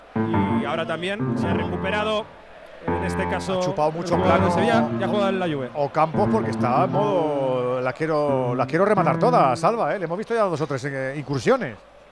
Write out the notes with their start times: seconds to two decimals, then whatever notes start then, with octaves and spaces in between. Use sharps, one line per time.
0.16 A2
0.34 G2
0.49 A#2
1.20 C3
1.27 A#2
1.36 A2
1.43 G2
1.51 F2
2.88 F2
4.12 F2
4.22 G2
4.39 G2
4.56 A#2
4.73 A#2
4.91 A#2
6.14 A2
6.25 A#2
6.43 A2
6.59 A#2
6.77 C3
6.93 D3
8.28 C3
8.97 E3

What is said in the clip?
Y ahora también se ha recuperado. En este caso, Ha chupado mucho plano. Sevilla, ya juega en la Juve. O Campos porque está en modo. La quiero, la quiero rematar todas, Salva, ¿eh? Le hemos visto ya dos o tres eh, incursiones.